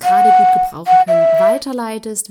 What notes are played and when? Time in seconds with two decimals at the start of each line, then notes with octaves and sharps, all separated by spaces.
0.04 F#5
0.87 F#5
1.08 E5